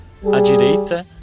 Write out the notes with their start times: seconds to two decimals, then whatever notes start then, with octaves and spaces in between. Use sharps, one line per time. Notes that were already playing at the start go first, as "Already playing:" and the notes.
0.24 G3 G#4